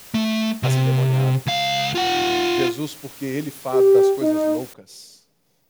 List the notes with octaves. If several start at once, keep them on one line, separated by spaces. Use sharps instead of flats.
A3
C3
C#2 F5
F4 F#5
G4
D#4